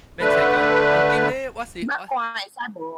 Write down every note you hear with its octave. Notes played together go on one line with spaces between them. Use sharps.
D3 A3 B4